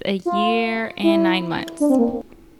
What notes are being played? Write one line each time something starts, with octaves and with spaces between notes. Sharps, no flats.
F4
E4
D4
C4
A#3